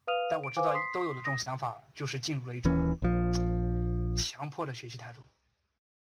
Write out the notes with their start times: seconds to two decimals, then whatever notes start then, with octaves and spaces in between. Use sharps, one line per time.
0.07 B4 F5 D#6 F6 D#7 F7
0.44 D7
0.57 B4 C5 F5 G#5 D6
0.74 C6 D#6 B6 C7
1.25 D#6 A#6
2.65 D#1 A#2 E3 C#4
3.02 A#1 F3